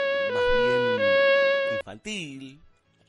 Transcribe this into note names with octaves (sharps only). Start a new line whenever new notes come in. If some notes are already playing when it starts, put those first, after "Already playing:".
Already playing: C#5
B4
C#5